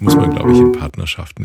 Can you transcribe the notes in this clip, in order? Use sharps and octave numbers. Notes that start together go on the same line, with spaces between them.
D3
B2